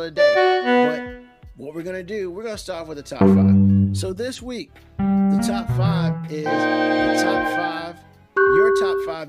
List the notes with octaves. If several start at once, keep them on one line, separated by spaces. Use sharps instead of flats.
D5
F#4
B3
G2
G3
A#3
B2
E3
A#2 D#4 C5 G5
G4 C#6 F#6 G6